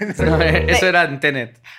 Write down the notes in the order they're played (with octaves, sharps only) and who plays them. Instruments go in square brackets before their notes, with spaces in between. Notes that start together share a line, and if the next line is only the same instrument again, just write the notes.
[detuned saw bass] D#2 [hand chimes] A#4 B4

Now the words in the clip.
No, eh, eso era en Tenet.